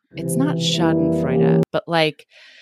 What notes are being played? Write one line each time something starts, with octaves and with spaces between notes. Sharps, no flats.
C#2 C3 E3
F2 E3 G3 A#3 E4
E3 A#3 C#4 G4